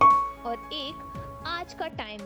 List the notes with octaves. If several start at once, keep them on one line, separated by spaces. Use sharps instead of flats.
C#6